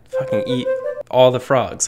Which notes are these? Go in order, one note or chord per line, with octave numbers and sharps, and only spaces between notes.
C5
C5
B4
C5
D5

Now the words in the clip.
fucking eat all the frogs.